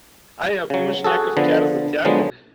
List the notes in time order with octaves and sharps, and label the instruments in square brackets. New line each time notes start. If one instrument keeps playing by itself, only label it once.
[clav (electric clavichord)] C#3 F#3
F#4 G#4 A4
D3 F3 B3
D3 F3 F#3 G#3 B3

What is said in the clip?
ай, ако имаш някакъв кяр за тях,